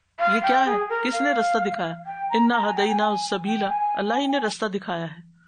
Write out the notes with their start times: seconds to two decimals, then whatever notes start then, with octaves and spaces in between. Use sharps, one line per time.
0.20 F5
0.43 G5
0.66 G#4
0.90 A#4
1.12 F5
2.06 G5
2.30 A#5
2.53 A#5
2.64 G#5
2.76 G5
2.88 G#5
3.46 G5
3.69 G#5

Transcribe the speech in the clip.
یہ کیا ہے؟ کس نے رستہ دکھایا؟ انا ہدئی نہ سبیلا اللہ ہی نے رستہ دکھایا ہے